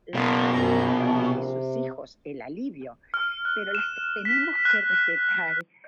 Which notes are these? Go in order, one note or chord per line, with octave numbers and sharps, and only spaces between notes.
F#1 B2
A#1 F#2 A#5
C3
F6
F#6
E7
B6
F#6